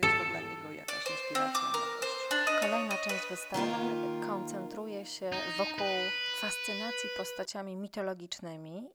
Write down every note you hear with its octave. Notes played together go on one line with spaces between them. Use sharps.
A4
D5
C5
C4
D6
A#4
C5
D4
D#5
C#5
D#5
B4
D#3 A#3 F4 A#4
D#4
B4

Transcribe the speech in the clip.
jest to dla niego jakaś inspiracja, nowość. Kolejna część wystawy koncentruje się wokół fascynacji postaciami mitologicznymi.